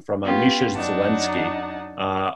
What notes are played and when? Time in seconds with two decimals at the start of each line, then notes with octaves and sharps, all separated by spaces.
0.24 B3 C#4 F4 G4
0.74 F#2 D4 D#4 F#5 A5